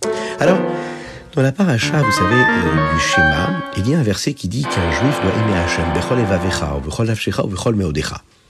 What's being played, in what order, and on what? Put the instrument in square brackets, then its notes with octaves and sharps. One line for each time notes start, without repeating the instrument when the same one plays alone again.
[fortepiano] F#3 A3
D#3 F3 B3
[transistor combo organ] D2
C5
D#4
A5
A#3
D#3
C#5
G5
C#4
[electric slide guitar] F3 A3 B3 C4 D4 A#4